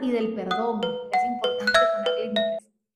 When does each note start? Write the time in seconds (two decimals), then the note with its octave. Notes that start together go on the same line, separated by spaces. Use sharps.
0.21 A4
0.51 F#5 D#6 F#6
0.83 B4
1.14 F#5
1.44 B4
1.67 F#6
1.74 E5 E6 G#6
2.06 B4
2.36 E5